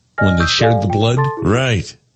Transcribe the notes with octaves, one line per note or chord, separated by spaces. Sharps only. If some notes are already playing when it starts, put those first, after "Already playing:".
D5 D#5 G#5 F6 A#6
C#6 D#6 E6 G6
G4 A4 D5 F5 G#5
F4 G5
A4 A5 C6 A6
E4 G#4